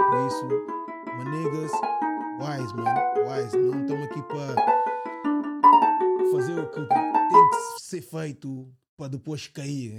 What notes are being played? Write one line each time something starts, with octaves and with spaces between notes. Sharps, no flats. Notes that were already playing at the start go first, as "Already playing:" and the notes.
Already playing: G4 B5
B4
D#4
G#4
E4
E4
E4
F4
A4
F4
A5
A#4 G#5
D#4
D#4
F4
F4
F4
G5
B4 F#5
G#4
G#4
F#4
C#4
A4
F4
A#4
A#4
G#5
B4 A5
B4
E4
D4
D4
D4 B5
A#5
D#4 A5
F#4
F#4
G4
A#4
A#4
G5
D#4 G#5
D#4 A5
G#4 B5
A#4 A#5